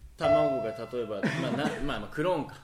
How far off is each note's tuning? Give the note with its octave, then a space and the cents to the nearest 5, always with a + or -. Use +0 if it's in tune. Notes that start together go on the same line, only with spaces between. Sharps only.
E5 +20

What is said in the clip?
卵が例えば、まあなまあ、まあクローンか。